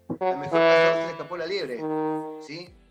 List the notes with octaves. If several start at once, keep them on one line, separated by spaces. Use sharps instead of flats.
F#3
E3
D#3